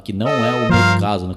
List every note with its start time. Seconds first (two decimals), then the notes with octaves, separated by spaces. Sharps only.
0.25 A4 D#5
0.69 G2 F3 A#4 C5 F5